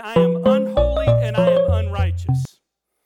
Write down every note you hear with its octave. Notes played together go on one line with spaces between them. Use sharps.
F3 B4
G#3 C5
A#1 D5
D#5
A#2 D5
F3 C#5
C5
C#5
F2
F2
C3